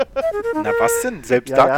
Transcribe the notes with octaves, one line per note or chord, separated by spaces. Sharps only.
E5
G#4
A#4
D#4
A#4